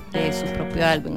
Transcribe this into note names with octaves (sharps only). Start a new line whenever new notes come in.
F#3 A#3